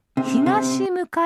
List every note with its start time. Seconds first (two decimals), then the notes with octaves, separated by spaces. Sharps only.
0.17 C3
0.46 C3